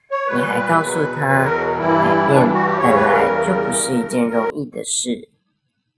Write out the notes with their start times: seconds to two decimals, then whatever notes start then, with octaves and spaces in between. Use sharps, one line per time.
0.11 C#5
0.27 A#2 G3 B4
0.78 E2 B2 F#3
1.27 E2 B2 F#3 B4
1.44 A#4
1.78 G2 E3 G3 E4
2.29 G2 E3 G3 D4
2.53 F#4
2.65 G4
2.78 E2 C#3 E3 G3 C#5
2.95 B4
3.12 A#4
3.29 E2 C#3 E3 G3
3.78 G2 F#3
4.29 F#3 A#4